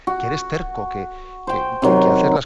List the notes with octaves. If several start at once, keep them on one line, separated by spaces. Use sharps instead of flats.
F#4
C5 G5
C3 D#3 F#3